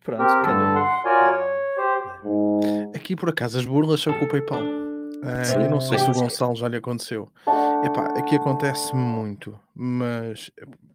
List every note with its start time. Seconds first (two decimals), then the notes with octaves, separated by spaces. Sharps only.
0.19 C4 G4 A#4
0.43 G2 D3 A4 A5
0.75 F#5 C6
1.05 F4 F#4 A#4 C#5 D5 G#5
1.28 C#5
1.77 G4 C5
2.24 G#2
4.09 A4
4.53 D4
5.48 C3
5.94 G4
7.47 A3 D4 F#5